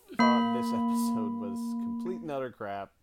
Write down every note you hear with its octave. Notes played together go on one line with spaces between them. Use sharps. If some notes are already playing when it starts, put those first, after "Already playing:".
A#3 B5